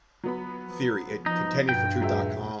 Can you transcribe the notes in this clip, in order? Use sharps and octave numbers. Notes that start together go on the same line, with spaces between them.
F#3 B3 B5
F3
F3 D#4
G2 B2 G5
D#2 A#2 F#3 G#3 E5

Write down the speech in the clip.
theory at contendingfortruth.com.